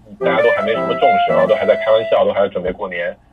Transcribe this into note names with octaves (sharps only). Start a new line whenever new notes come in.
C3 F3 C4 E4 G4
D5
E5
D5
C3 F3 C4 E4 E5
F5
F2 E3 A#3 E5
D5
E5